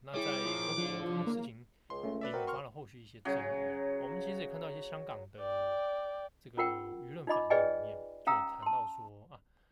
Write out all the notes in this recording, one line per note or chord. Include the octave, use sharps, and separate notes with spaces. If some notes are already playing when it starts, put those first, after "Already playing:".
G3 E4 G#4 C#5 D6
A#2 F3
D3 F3
A#3
C#2 C6
A3 C#4
B4 D5 E5
C4 F#4 A#4 G5
C6 C#6 F6
C#3 F#3
D5 G5
C#4 F4 A#4 F#5 G5
D#4 F4 D#5 B5 D6
G#4 B4 D5 D#5 G5 G#5
C#4 F5 G5 A#5 D#6 E6
A5 C6